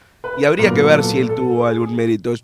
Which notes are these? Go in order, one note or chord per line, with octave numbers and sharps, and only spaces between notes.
B4
A#2 F#3 B3 A#4
A4
A4
G#4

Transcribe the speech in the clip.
Y habría que ver si él tuvo algún mérito.